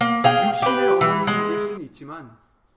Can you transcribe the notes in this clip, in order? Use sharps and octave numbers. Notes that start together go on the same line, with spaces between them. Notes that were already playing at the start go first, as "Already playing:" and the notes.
A#3
G#4 F5 G5
G4 B4
E3
G#3